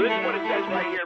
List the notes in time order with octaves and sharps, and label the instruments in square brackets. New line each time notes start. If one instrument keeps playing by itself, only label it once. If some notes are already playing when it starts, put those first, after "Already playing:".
Already playing: [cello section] E4
[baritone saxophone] A3
F#3
G3
A3
G3
G3
F#3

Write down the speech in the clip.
this is what it says right here,